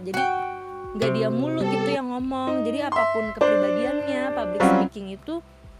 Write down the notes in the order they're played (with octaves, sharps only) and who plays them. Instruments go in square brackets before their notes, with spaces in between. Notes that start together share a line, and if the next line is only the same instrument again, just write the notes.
[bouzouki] F#4 G5
[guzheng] C3
[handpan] G3 B3 G4 [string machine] A4
[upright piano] D#4
E5 C6
D4 C5 D5
F#3 G3 C4 C#4 F4 F#4